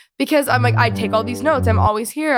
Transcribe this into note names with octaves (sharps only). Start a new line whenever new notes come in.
A2
G2
F#2